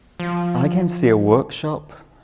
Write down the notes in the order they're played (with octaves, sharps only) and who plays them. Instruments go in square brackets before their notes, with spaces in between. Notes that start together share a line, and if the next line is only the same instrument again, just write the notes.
[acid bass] F3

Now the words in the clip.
I came to see a workshop